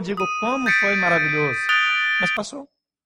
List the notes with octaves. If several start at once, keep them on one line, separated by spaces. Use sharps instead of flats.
D#6 D#7
G6 A6 B6 C#7 D7
D#6 F#6 A6 D7 F7 G7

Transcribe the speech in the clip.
digo, como foi maravilhoso. Mas passou.